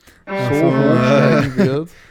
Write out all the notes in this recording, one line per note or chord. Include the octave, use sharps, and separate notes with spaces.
G3
A3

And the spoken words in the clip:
so, so, hoch äh. steigen wird,